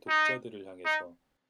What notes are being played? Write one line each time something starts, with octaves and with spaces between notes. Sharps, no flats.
D#4
D#4